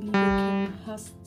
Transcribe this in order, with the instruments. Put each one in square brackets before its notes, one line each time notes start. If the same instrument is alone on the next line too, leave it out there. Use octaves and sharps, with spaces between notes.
[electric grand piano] G3